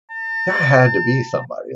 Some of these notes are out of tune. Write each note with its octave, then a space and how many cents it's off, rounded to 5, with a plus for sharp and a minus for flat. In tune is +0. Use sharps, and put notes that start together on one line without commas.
A5 +40